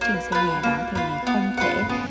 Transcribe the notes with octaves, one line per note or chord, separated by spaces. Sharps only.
A#3
F4 B4
A#3
F4 B4
B3
F4 B4 F#5
B3